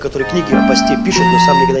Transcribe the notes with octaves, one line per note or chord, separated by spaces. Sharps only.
G#2 D#4 A6
G#3 A#3 C#4 E5 G5
F3 F#4 A#5 E7